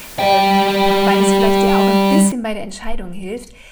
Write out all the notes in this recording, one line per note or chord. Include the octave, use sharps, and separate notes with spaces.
G3 G5